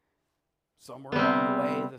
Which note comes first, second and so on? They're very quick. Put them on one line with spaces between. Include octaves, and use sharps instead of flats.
B3 G3 C4 C3